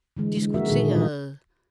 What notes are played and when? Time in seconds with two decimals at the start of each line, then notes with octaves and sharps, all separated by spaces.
0.17 D3 E3 G#3
0.37 G#3
0.54 F3 G#3 A#3 F#4 A#4 E5
0.68 A#2 D3 D#3 D#4 G#4 A4
0.92 A#2 C#3 F3 G3 F4 D#5